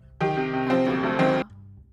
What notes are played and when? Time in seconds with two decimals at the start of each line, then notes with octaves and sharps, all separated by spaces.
0.21 D#3 G4
0.37 C3
0.54 C3
0.70 F3 C4
0.87 D2
1.03 D2
1.19 D#3 C4